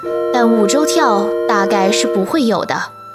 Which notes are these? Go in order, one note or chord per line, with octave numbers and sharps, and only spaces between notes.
F4 A#4 D#5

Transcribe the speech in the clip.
但五周跳大概是不会有的。